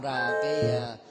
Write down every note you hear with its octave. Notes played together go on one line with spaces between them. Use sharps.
G#4 C5
A4 D#5
A#2